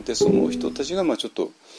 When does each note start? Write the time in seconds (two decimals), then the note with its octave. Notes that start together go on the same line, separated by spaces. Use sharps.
0.21 G#4
0.27 G3
0.34 B3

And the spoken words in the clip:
でその人たちがまあちょっと